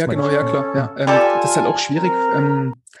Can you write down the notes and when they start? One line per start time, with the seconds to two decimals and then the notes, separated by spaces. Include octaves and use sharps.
0.11 C#4 A4
1.07 G3 F4 G4 A4 G#5 A5
1.95 C4 A#4 A#5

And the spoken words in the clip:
Ja, genau, ja, klar. Ja, ähm, das ist halt auch schwierig. Ähm,